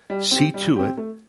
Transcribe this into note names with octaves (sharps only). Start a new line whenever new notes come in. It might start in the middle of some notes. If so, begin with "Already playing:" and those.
G3
C4 G4
G3
C4 G4
A3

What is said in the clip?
see to it